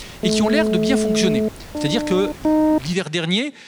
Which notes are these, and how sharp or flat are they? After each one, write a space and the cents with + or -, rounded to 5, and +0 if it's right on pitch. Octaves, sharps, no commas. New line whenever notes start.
A3 -30
D4 +35
D#4 -10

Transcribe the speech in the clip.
et qui ont l'air de bien fonctionner. C'est-à-dire que l'hiver dernier,